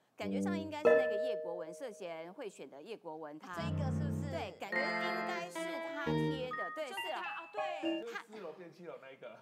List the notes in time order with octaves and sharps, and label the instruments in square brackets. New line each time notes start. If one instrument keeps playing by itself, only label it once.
[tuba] G2
[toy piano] A#4 D#5
[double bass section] F#2 D#3 F3 G#3 A3
[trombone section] F3 A3 C5 [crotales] A#6 C7
[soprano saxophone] E4
[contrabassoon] D#2 [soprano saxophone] A#4
[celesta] D#6 A#6
A#5 B6 F7
G#5 E7
D#5 G5 C#6 D#7
E4 D5 D#5 F7